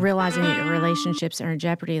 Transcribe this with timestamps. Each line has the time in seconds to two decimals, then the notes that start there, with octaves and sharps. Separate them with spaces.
0.19 A4
0.31 B3
0.42 D4